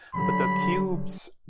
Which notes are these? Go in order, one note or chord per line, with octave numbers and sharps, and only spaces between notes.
D3 F#3 G3 B5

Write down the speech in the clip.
But the cubes